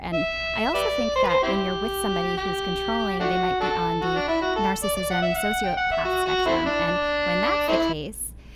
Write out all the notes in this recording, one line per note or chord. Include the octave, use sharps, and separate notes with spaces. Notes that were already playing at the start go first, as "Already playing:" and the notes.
E5
G4 B4 D5
C5
B4
C5
C4 E4 G4
G4
A3 D4 F#4
D4 F#4 A4
F#4
D4
E4
F#4
A4
D5
D5
F#5
E5
F#5
G5
F#5
E5
F#4
F#4
A3 C4 E4
D4
D4
A3 C4 E4